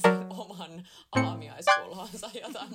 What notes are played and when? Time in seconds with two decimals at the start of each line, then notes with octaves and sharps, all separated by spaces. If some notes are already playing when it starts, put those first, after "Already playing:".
0.04 F#3 A#4 D5 A5
1.15 A2 C4 C#7
1.67 D5 G5 C6 D6 F#6 G#6